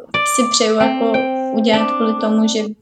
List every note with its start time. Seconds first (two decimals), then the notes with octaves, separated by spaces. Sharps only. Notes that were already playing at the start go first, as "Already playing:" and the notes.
0.14 D5
0.80 C4
1.14 G5
1.73 D4